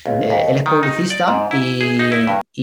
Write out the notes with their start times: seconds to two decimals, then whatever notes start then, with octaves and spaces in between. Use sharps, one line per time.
0.06 C#2
0.30 D#2
0.66 D#3
0.83 D#4
1.10 D5
1.28 G#2
1.51 E4
1.81 G#4
1.99 D#4
2.12 E4
2.27 G2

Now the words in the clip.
Eh, él es publicista y,